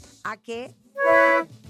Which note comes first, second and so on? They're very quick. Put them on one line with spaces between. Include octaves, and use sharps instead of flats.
C#5 B4 E4